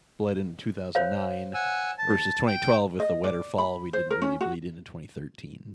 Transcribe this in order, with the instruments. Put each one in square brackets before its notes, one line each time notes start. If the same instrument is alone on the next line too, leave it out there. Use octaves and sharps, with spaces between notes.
[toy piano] C5 C#5 F5
[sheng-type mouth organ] F#5 G#5 E6
A5
G5
[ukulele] D#5
D5
B5
C5
A#4
C#4
F#4